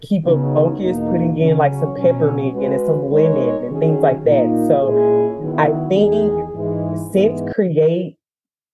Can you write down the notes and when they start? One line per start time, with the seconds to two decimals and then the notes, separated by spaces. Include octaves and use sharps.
0.24 C#3 F#3 B3 D#4
0.81 E2 B2 A#3 D#4
1.39 C#3 F#3 C#4
1.96 B2 F#3 C#4
2.53 G#3 C#4 F#4 B4
3.10 G#3 D#4 A#4 C#5
3.68 D#3 F#3 C#4 G#4
4.25 A#2 A#3 D#4
4.82 A#2 G#3 C#4 E4 G#4
5.39 D#3 F#3 B3 E4
5.97 E2 D#3 G#3 D#4 G#4
6.54 G#2 E3 G#3
7.11 G#2 E3 G#3 B3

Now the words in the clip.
keep a focus, putting in like some peppermint and some lemon and things like that. So I think scents create